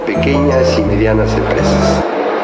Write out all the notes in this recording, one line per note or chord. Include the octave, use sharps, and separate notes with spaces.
E2 E3 A3 E5
D5
C5
D5
A1 A2 A3
D2 D3 G3 D5
E5